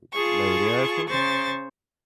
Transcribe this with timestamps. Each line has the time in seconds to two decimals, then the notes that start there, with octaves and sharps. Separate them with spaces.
0.13 F4 G#4 A5 C#6
1.08 C#3 C5 C#6 A6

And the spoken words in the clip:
le diría eso?